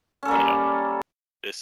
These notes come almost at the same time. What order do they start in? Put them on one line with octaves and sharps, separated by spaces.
C#4 A4 A#3 G3